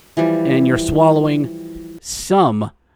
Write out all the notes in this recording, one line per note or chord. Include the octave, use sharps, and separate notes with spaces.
E3 F3 G3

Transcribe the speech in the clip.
and you're swallowing some